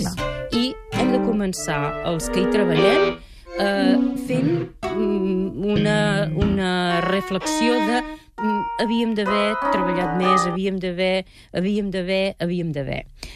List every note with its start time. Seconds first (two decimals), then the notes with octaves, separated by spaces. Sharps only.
0.17 C3 D4 C5
0.52 A4
0.92 D#3 G3 C4
1.55 D3 E5
2.21 B3 G#4 A#4 D5
2.76 E2 G4 D5
3.44 F4 C5 C#7
3.73 B3 C#4
4.25 C3 D#3 E3 A#3
4.83 E4 F#4
5.76 D#3 F3
6.41 A1 E2
6.88 F#4
7.41 D#4
8.38 A#4
9.26 B4 C5 D#5 E5
9.62 C#4 D#4
10.01 D3
10.22 G4 G#4 D5 D#5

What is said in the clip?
Clar. I hem de començar, els que hi treballem, eh, fent mm, una, una reflexió de mm, havíem d'haver treballat més, havíem d'haver, havíem d'haver, havíem d'haver.